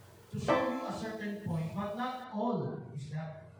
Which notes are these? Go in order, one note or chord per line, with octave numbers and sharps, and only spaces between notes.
E4 A4 C#5 D5 E5 F5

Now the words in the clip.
to show you a certain point, but not all is that.